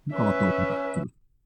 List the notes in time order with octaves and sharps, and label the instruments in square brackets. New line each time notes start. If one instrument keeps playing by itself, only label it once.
[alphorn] C#4 [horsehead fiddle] B4 E5